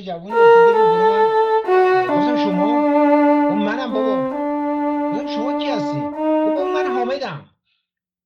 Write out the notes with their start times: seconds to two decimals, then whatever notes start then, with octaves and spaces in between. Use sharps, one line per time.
0.32 A#4
0.77 A4
1.67 F#4
2.11 D4
2.57 D4
3.91 C4
4.36 D4
5.25 D4
6.15 D#4
6.60 F#4